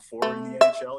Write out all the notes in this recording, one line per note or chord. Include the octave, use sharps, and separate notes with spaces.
A3
E5